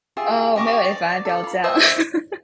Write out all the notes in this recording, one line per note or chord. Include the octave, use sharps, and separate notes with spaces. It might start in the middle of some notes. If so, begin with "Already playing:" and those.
F4 G4 G#4 E5
G4 D#5 C#6 D6
D5
A4 D5
F4 B5
C5 D#5 E5